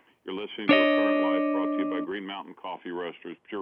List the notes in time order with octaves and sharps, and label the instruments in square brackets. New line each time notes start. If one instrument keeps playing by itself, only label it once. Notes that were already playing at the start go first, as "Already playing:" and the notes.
[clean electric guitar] D4 C#5 D#5